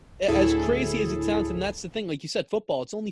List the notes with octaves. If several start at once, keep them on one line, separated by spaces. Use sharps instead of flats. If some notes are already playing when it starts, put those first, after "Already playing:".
D2 A2 E4 G#4 A4